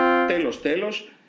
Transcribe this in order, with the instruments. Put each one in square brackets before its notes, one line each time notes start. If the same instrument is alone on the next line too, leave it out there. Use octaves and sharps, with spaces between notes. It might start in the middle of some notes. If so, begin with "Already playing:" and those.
Already playing: [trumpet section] C4 F4